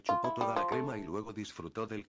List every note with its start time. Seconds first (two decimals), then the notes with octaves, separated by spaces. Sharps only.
0.09 F4
0.24 E4
0.41 G3
0.56 F3
0.72 A3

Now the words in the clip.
chupó toda la crema y luego disfrutó del